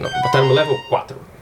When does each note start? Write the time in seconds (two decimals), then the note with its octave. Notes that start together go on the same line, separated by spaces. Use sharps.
0.04 G6
0.14 F#5
0.23 B5
0.32 C6
0.42 A#5